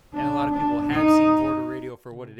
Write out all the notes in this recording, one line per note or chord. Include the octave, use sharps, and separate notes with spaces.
D4
D4
D#4